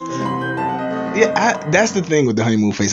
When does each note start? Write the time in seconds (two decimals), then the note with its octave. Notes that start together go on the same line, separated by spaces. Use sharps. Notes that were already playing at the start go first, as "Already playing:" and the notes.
Already playing: E3 C4 C6
0.09 C3
0.21 C6
0.25 C2 B5
0.41 C3 G6
0.57 B1 A5
0.68 F#5
0.73 C4
0.79 D#5
0.90 A3 D#5
1.06 B1
1.22 G1 D#5
1.38 D#3
1.54 G1 B5
1.71 F#2
1.87 D#3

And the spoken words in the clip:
So, Yeah, I, that's the thing with the honeymoon phase.